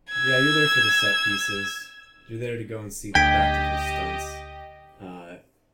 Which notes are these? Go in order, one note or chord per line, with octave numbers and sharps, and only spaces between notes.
E6 G#6
D2 G4 D#5 G5 G#6 B6 D7